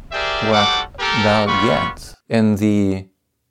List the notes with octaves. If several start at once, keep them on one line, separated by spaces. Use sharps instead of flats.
G4 G#4 A#4 C5 D5 E5
G3 F#4 A4 C5 F#5 D6
G4 A4 A#4
G3 B3 F4 B5 C#6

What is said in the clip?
work well yet in the